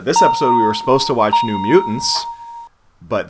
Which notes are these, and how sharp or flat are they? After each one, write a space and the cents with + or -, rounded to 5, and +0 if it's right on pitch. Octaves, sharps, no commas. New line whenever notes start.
A#5 -15
A#5 +5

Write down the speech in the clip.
this episode, we were supposed to watch New Mutants, but